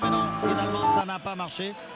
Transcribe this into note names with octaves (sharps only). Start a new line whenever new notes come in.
A1 D6
G#2 G#3
A5